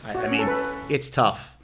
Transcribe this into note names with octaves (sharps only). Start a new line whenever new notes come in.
F#4
C#5
C#4
A4
B4